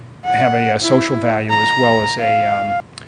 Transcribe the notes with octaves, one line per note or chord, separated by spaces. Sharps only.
F#5
E4
A#5
F5